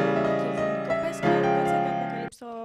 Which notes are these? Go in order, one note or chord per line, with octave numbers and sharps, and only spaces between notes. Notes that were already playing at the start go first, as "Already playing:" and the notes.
Already playing: C#3 E3 G3
E5
D#5
D#5
E5
C#3 F3 G#3 F5
G5
F5